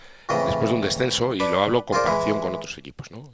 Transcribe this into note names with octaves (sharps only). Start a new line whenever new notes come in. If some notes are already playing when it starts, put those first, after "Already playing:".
F2 A2 C#3 E3 A4 D#5
D4 B4
F4 G#4 A#4 C5 D5
E3 G#3 E4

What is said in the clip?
después de un descenso, y lo hablo en comparación con otros equipos, ¿no?